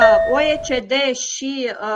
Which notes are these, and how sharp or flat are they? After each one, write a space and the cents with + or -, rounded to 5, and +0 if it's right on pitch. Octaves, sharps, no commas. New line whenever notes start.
E5 +0 D#6 +25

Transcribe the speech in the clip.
OECD și